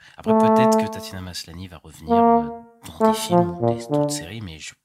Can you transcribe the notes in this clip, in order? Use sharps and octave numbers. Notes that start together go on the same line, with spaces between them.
A3
A#3
A3
F3
A#2
D3